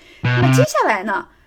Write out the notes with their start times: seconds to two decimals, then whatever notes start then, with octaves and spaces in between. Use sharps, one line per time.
0.24 B2
0.42 C3